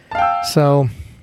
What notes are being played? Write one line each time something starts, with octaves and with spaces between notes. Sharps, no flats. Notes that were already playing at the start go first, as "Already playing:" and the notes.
F5 G5 A5 E6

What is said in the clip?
So,